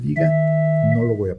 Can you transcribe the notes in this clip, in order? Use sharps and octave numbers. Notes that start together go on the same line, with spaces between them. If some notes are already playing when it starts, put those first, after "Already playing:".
D#3 E5